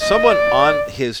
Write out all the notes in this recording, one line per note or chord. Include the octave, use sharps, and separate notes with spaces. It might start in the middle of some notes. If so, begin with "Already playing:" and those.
Already playing: D#5
D5